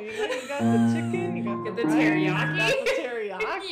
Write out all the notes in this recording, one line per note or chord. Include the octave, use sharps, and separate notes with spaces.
D7
A#2
F3
C6
D#3
G#6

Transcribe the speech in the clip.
You know, you got the chicken, you got the, the rice, teriyaki. you got the teriyaki.